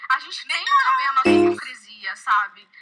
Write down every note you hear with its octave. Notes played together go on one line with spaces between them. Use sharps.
A#6
G#2 F4 E7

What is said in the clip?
A gente Nem tem também a nossa hipocrisia, sabe?